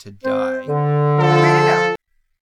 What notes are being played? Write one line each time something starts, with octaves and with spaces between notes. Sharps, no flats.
C4 C5
D3
F3 F4 A4